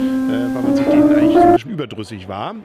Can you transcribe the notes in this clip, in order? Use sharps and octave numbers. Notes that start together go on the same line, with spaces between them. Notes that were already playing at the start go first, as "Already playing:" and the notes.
Already playing: C4
C#4
D4
D#4
E4
F4